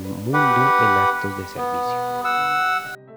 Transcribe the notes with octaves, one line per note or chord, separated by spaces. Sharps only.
G4 B4 F#5
B3
F#5 E6